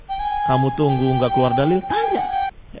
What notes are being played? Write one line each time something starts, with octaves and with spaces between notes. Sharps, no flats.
G5
G#5
G5
G#5
G5
F#5
G5